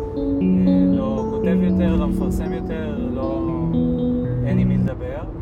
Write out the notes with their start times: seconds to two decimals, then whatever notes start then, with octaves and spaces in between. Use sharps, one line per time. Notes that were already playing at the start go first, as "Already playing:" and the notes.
Already playing: A4
0.17 C#4
0.41 F#3
0.67 C#4
0.93 A3
1.18 A4
1.44 F#3
1.69 E4
1.94 A3
2.20 F#4
2.46 F#4
2.71 A3
2.97 B3
3.23 E4
3.48 E3
3.74 B3
3.98 B3
4.25 B2
4.50 F#3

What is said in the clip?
ולא כותב יותר, לא מפרסם יותר, לא... אין עם מי לדבר.